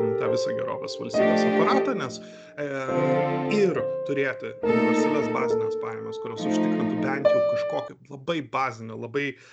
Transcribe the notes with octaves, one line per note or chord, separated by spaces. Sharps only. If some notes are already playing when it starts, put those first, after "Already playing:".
Already playing: G4 A4 A#4
C5
F3 A3 D4 G4 D#5
D3 F3 C4 F4 A4 C5
C5
A#2 A3 D#4 A4 A#4
A#4
A4
F3 A3 D#4
D5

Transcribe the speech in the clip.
tą visą gerovės valstybės aparatą, nes e, ir turėti universalias bazinės pajamas, kurios užtikrintų bent jau kažkokį labai bazinį, labai,